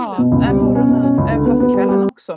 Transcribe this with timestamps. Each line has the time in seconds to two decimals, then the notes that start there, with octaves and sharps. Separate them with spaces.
0.18 B2
0.32 C#2
0.47 G3
0.61 B2
0.75 C#4
0.89 B2
1.03 C#4
1.18 C#2
1.32 D3
1.45 B3
1.60 B3
1.74 G3
1.89 G3